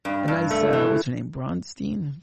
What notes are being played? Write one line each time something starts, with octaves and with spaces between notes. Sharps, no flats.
G2
G2
A3
E3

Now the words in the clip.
a nice, uh, what's her name, Bronstein?